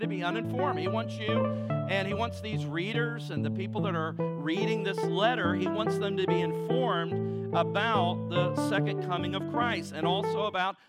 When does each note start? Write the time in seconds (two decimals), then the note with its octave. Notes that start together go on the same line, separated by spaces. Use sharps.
0.03 E3 D4
0.31 E4
0.44 A2
0.59 F#4
0.86 A2 D5
1.28 A2 D5
1.36 C5
1.45 D5
1.70 D3 E5
2.11 F#2 D5
2.53 D3
2.94 D3
3.37 A2
3.78 E3
4.19 E3 B4
4.57 G4
4.61 E3 A4
4.98 A4
5.03 E3 G4
5.24 E4
5.44 G2 D4
5.66 E4
5.86 E3 G4
6.28 E3 A4
6.70 E3 G4
7.11 A2 G4
7.53 E3 A4
7.94 A2 B4
8.36 D3 C5
8.57 D4
8.78 D3
8.88 G4
8.98 F#4
9.19 G2 D4
9.40 E4
9.54 D4
9.62 G2 E4
10.03 E3 G4
10.24 A4